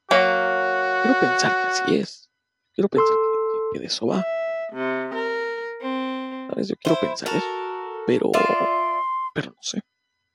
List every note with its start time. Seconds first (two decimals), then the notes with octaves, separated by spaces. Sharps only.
0.11 F#3 A#3 F#4
2.97 A4 C6 E6
4.14 E5
4.73 C3
5.15 A#4
5.81 C4
6.85 E4 F4 C5
7.26 F#4 A4 A#4
8.34 F4 D5 E5 C6